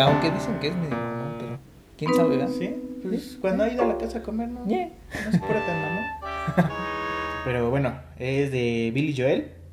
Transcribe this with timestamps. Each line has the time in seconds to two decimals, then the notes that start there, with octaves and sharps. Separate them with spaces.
0.06 D2 C3 D4 A5
0.91 A#2
2.06 B3 C4 D#4 B4
3.79 F4 G4 A#4 C#5 D5
5.41 G2 A5
6.22 C#4 G4 D5 E5
6.68 E3 G#3 D#4 C#5